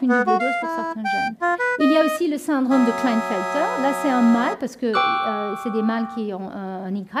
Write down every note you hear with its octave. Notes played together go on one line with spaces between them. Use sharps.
B3
F#4
F5
E4
G5
F4
B4
D#5
F#3 E5 G#5 D#6
G5 C#6 D6 E6 F#6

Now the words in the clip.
une double dose pour certains gènes. Il y a aussi le syndrome de Klinefelter. Là, c'est un mâle parce que euh, c'est des mâles qui ont un, Y,